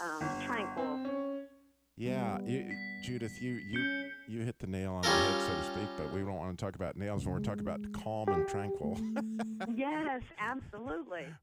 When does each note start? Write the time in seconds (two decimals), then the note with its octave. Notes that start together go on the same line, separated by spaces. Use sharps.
0.21 G1
0.77 C4
1.05 C#4
2.06 G3 B3
2.71 B6
3.73 C#4 G6 C#7 G7
5.03 G3 C#4 F4 A4 A#4
7.17 C#2
7.38 G#3
8.28 G4
8.84 A3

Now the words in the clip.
Um, tranquil. Yeah, you, Judith, you you you hit the nail on the head, so to speak. But we don't want to talk about nails when we're talking about calm and tranquil. yes, absolutely.